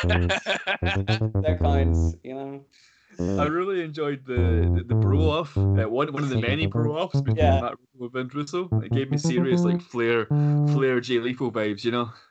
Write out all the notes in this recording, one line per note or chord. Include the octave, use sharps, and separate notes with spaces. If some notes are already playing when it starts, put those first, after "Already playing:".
F2
F2
G2
A2
A2
G2
F2
E2
F2
G2
F2
F2
E2
F2
A2
G2
F2
G2
A2
G2
G2
A#2
C#3
A2
F2
A2
A#2
D3
E3
F3
F3
D3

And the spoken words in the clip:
that counts. You know. I really enjoyed the the, the bro off. Uh, one one of the many bro offs between Yeah. Matt Riddle and Vince Russo. It gave me serious like Flair Flair Jay Lethal vibes, you know.